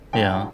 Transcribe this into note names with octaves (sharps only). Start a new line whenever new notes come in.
A#1 A2 F#3 A3 G5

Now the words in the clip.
Ja.